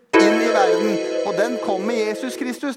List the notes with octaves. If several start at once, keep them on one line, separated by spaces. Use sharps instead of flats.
E4 F#4 A4 B4 C5 D#5